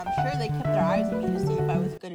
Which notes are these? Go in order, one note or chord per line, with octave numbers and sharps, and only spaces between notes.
G5
D3 F#5
D3
D3
D3 E5
F#3
D5
A3
A3 B4
F#4
F#3
G4
D3 A4
D3 F#4
F#3